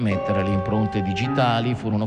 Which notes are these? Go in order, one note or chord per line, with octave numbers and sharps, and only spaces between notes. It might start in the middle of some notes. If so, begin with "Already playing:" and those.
G4 C#5
C#3